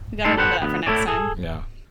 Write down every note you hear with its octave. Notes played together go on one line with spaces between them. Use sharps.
A3 D#4 E4 A4 A5 C6
A4 B4 C5 F#5
D2 B3
A3 E4 A4 C#5 D5
G#4 A4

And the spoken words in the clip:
we gotta remember that for next time. yeah,